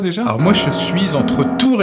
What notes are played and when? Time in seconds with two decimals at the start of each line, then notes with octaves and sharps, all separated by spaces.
0.39 F1 A#1 F#2
1.18 A3 B3 C4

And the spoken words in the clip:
déjà? Alors moi, je suis entre Tours